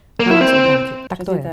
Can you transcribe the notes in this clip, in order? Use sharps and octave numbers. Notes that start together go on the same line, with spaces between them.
A#3
E4
C4